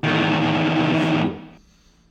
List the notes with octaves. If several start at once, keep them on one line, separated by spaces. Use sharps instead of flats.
E2 D#3